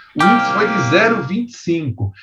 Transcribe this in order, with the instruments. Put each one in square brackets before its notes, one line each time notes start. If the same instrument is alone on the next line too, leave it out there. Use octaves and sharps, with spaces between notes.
[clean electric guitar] C2 G4 [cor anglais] A#3 [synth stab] G5 [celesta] D6 F6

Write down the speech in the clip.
o índice foi de 0,25.